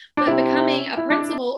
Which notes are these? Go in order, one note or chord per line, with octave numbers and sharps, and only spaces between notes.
D4
C3 E4
E4
D4